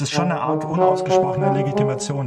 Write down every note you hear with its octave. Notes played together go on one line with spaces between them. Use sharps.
D3
D#3
F#3
F#3
G3
G#3